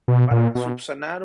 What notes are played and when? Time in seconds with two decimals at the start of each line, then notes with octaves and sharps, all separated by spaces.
0.08 B2
0.31 A#2
0.55 B2